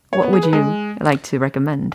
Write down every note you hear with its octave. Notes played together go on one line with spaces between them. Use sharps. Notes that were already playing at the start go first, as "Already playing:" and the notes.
C#5
B3
G#4
B4
G#3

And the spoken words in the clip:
What would you like to recommend?